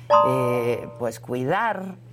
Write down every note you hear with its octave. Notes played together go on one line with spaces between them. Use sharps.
D5 A5 A#5 C6 D#6